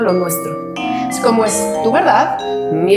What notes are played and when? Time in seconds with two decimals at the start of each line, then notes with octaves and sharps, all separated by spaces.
0.08 A#4 C#5 D6
0.76 A#3 C4 D#4 F5 F#5 G#5
1.10 G3 G5 D6
1.46 G#3 E4 A#4 C#5 D#5 A5
1.71 G5 A#5
2.39 G#4 F5